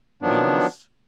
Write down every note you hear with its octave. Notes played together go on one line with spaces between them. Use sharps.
D#3 F3 F#3 B3 D4